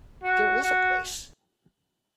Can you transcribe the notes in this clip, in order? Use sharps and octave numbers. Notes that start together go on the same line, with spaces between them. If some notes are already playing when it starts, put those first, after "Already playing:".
F#4
F#4